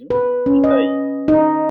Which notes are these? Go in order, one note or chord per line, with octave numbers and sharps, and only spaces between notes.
B4
C#4
D#5
D#4